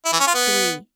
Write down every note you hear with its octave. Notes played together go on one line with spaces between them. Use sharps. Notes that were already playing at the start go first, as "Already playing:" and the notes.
E4
E3
C#4
F4
B3